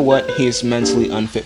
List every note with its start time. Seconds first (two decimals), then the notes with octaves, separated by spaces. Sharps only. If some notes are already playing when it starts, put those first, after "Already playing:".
Already playing: A#3 D#4 F#4
0.11 C5
0.29 B4
0.81 A#3 D4 G4